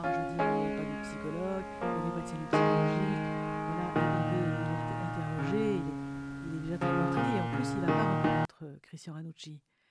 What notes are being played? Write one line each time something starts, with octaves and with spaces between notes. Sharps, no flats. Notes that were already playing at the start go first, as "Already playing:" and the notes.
C#4 F4
G#3 C#4
F3 A#3
D#3 G#3
A#2 D#3
C#3
C#3 F3
A#2
C#3
A#2 D#3
A#2 D#3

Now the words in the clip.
Hein. Je veux dire, il n'y avait pas de psychologue, il n'y avait pas de cellule psychologique. Voilà, et il est, il est interrogé, il est, il est déjà très meurtri, et en plus il ne va pas reconnaître Christian Ranucci.